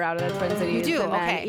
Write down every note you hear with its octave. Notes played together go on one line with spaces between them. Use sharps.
C#3
G3
F#2
G#3
E2